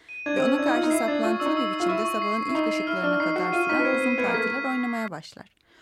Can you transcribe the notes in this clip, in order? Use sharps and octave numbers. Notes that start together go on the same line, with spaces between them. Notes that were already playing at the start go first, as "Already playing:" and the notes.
D#7
D4 G#6
C4
C#4 E6
D4 G#6
D#4
F4 E6
D#4
E4 C7
D4 A6
F4 C#6
D4 E6
D#4
E6
E6
F4
E4 C#6
C#6
C7
C7
E4
D#4 C7
C7
E4 F6
D4 F6
D#4 C7
F#4 C7
F4 D#7
D#4 B6
B3
C4 G#6
D#7
B3 G#6
A#3
A3 B6